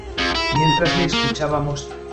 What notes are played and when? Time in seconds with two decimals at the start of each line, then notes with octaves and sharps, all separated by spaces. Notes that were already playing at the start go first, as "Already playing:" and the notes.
0.18 F2
0.35 E4
0.56 A#5
0.85 C#3
1.13 A#3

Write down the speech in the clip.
Mientras le escuchábamos,